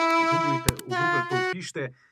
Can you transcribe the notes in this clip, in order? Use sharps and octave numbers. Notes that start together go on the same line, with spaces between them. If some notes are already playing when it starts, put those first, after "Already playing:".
Already playing: E4
F#4
F4
F#4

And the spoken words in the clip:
v Google, to upišite